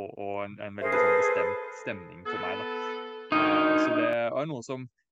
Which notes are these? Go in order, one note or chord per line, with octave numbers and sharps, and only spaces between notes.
A3 G#4 A#4 C5
A4 B4
B3 A4
D2 D#3 D#4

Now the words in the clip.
og, en, en, veldig sånn bestemt stemning for meg. da. Uh, så det er noe som